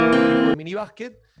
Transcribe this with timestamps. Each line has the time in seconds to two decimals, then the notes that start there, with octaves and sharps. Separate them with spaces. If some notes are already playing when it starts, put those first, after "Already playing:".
Already playing: E3 A#3
0.12 C4